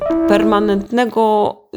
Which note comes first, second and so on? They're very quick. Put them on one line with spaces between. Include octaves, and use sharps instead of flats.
D5 E5 E4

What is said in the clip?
permanentnego,